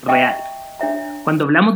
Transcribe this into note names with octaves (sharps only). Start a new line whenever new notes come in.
D#5 E5 G5 A#5 C#6
D4 C#5 E5 A#5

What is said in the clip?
real. Cuando hablamos